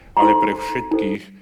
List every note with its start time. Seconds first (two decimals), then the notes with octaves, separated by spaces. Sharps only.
0.17 A#5
0.20 D#4 A4 C5 C6
0.91 D#4 A4 C5